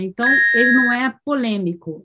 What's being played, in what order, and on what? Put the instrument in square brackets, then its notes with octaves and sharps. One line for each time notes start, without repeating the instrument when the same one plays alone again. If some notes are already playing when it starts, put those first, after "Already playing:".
[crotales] G#6 A#6